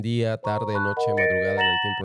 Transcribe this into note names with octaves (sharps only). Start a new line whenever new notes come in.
C5 A#5 C#6
A5 B5 C#6 F#6
A#4 D#5 F#5 B5
A#4 D#5 A6 A#6 C#7 D7
F#5 A#5 A6 A#6 E7 F#7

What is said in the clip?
día, tarde, noche, madrugada, en el tiempo